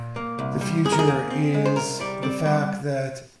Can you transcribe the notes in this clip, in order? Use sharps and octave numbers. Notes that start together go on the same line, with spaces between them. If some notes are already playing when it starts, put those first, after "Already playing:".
Already playing: A#2
A#3
C2
G3
F2 G#4
A#4
G#4
A#3
C4
G#3
C5
C2 A#4
G3 D5
C4 D5
G3